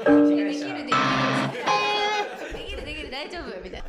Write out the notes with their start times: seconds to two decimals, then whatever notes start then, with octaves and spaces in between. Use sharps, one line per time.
0.06 D4 A#4 D5
0.92 C#2 C3 E6
1.68 G#4 G#5 C6